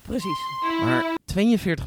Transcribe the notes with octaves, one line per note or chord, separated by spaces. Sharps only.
C6
E4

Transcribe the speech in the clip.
precies. Maar 42